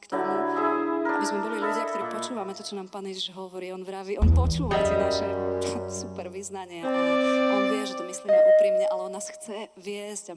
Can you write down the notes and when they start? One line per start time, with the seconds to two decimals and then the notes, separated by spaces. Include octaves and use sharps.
0.12 D3 F#3 E4 G4
0.56 E4 G#4 E5
1.05 D4 A#4
1.62 E4 A4 D#5 E5
2.00 A#2
4.22 E2
4.71 F#2 G3 G#4 D#5 E5
6.83 C4 D5
8.28 D#5 F5